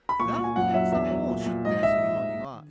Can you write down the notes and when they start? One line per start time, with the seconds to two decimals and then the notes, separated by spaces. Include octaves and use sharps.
0.09 B5
0.20 A#2 C#6
0.38 A#2
0.44 G#5
0.56 F#2 F#5
0.74 F#3 E5
0.92 E2 E5
1.10 F#3
1.29 A#2
1.46 A#2
1.65 G#2 D#5
1.83 E5